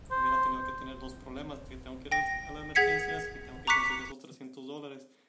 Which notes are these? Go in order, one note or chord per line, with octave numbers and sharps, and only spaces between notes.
C5
G5 A#6
G#4 F#5 G#6 B6 C#7
A#5 C#6 D6 F#6 B6 C#7